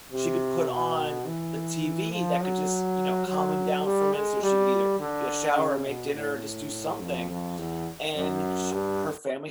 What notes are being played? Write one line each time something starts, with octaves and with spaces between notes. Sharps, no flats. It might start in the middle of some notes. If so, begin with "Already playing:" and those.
C3
B2
E3
F3
F#3
F#3
G3
G#3
G3
D3
C#3
B2
A2
F2
F2
E2
F#2
G2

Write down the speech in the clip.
she could put on the TV that could just you know calm him down for a minute, so she could either get a shower or make dinner or just do something. And sh her family